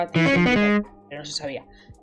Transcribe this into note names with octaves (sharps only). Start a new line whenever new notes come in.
E3
C#4
F3
B3
G#3